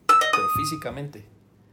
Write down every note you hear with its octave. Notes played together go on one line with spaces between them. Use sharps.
E6
D#5
D#6